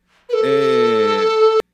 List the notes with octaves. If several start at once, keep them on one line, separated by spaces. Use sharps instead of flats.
B4
A4